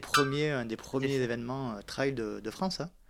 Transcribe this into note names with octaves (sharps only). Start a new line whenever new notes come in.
D6 E6 F#6 G6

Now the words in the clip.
premiers, un des premiers événements trail de, de France, hein.